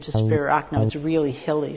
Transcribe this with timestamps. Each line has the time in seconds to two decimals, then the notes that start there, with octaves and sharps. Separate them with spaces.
0.14 A2
0.76 A2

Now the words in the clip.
to Spirit Rock know it's really hilly.